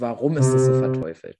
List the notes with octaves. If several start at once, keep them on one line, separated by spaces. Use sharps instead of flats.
C3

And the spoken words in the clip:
warum ist es so verteufelt?